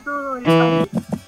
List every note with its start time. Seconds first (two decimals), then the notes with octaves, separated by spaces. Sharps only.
0.45 E3